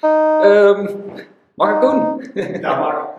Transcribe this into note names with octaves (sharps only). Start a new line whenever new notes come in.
D#4
D#4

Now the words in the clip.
Um, mag ik Koen? Ja, mag.